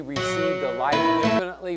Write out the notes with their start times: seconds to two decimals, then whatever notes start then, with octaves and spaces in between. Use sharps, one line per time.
0.16 F#3
0.92 D#3 E4 B4
1.23 A3 E4 A4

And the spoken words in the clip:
received a life infinitely